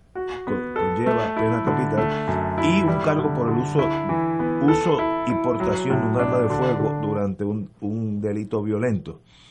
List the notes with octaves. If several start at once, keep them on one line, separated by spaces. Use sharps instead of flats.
F#4
B3
A4
A3
E4
D3
A3
F#2
E4
G3
D3
D3
E4
E3
B3
A4
E4
E4
F#3
A2
D4
D3
D3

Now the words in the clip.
co conlleva pena capital, y un cargo por el uso uso y portación de un arma de fuego durante un, un delito violento,